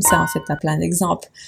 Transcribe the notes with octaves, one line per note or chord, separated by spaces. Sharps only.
A#5 C6 F#6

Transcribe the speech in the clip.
ça, en fait, t'as plein d'exemples